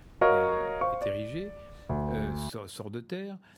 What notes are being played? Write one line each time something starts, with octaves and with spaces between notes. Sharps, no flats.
F#4 A#4 C#5 D#5 F5 C#6
C5 F5 C#6
D5
D2